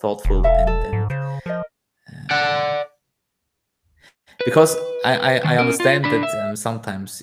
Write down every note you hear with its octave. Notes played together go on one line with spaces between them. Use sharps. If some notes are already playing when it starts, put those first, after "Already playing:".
E1
A4 E5 F5
A4
G#2
C#3 C5
F3 A#4 D#5
D5 F#5
B4
D#3
C#4 A#4
F4
D4 B5
E5